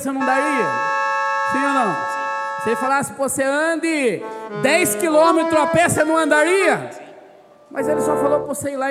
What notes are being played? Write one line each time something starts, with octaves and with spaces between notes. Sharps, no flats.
C#5 A5 E6
A3
G#3
F3
F#4
E4
G#2
A#4
A4
G#4
D2 A2 A4 C5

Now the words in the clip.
você não daria? Sim, Sim ou não? Sim. Se ele falasse para você ande 10 quilômetros a pé, você não andaria? Mas ele só falou para você ir lá